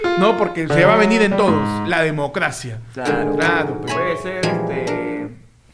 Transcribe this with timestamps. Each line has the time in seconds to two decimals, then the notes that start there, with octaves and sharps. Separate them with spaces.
0.04 F4
0.70 D3
0.84 F#3
1.31 G3
1.48 G#2
3.05 D3 D#3 G#3
3.42 G#2 F#3 A#4
3.87 C#5 E5 G#5 A#5 B5
4.43 A#2 E3 F3 G3 G#3 A#3
4.87 D4 A#4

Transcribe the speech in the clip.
¿No? Porque se va a venir en todos. La democracia. Claro. Claro, pues, ¿no? Puede ser este.